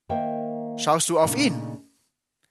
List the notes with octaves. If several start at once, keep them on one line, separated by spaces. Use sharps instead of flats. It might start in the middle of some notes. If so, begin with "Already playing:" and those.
D#3 A#3 A#4 C5 E5 G5
A#2 C#3 A3 D4 D#4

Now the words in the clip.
Schaust du auf ihn?